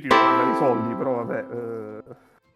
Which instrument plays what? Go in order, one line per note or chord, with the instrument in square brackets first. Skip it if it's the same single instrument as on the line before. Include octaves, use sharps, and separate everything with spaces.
[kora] C4 E4 G4 A4